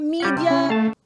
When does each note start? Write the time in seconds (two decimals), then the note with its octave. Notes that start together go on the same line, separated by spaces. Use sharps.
0.20 G3 C#4 F#5
0.38 C3
0.50 C#4
0.70 A3 F5 A5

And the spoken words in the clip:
Media